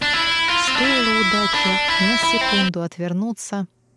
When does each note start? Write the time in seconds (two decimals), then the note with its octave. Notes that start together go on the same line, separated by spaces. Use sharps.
0.02 D4
0.13 E4
0.48 F4
0.67 C4
0.76 D4
0.84 E4
1.54 D4
1.88 E4
2.23 E4
2.41 C4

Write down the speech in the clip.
Стоило удаче на секунду отвернуться,